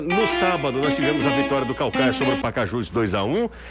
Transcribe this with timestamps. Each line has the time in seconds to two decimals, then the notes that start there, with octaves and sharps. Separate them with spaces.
0.12 G4
0.21 E4
0.30 F4
0.84 C#4
1.03 E4
1.22 C#4
1.95 C4
2.23 C#4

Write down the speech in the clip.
No sábado, nós tivemos a vitória do Calcaia sobre o Pacajus 2 a 1